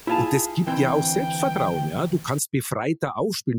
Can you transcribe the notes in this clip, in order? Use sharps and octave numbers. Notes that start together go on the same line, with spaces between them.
E4 F4 G#4 A5
D2 E3 C4 G5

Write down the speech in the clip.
Und das gibt ja auch Selbstvertrauen. Ja, du kannst befreiter aufspielen.